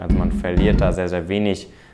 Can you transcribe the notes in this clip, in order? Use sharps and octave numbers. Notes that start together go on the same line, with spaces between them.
G#3
F#3
D#3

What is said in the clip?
Also man verliert da sehr, sehr wenig